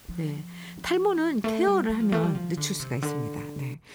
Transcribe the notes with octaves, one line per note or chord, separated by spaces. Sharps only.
F3
A3
G3
G3
F3
A3
G3
F3
D3
C3
D3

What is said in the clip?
네. 탈모는 케어를 하면 늦출 수가 있습니다. 네.